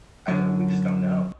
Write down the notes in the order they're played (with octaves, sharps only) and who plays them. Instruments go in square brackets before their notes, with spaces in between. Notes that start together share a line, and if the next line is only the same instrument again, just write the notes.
[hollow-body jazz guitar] F#2 D3